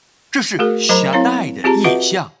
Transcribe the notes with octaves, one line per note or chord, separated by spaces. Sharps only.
A3 F#4 G#4 A#4
F#3 A#4 C5 D#5 A#5 B5
C4 E4 C#5 F5 A#5
C4 F4 G4 G#4 A5 A#5
F4 F#4 B4 D#5 E5 F#5